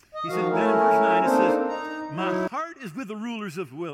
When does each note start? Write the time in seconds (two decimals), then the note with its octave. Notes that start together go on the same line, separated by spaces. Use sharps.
0.15 D#5
0.28 D#3 F3 F#4 F5
0.51 A3 C#4 E4 A#4
1.24 A#3 C4 D4 D#4 A4 C5
1.68 D#4 A#5
2.15 F#3 D#4 E4